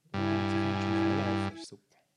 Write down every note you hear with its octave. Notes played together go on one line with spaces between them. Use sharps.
G2 E4 G#5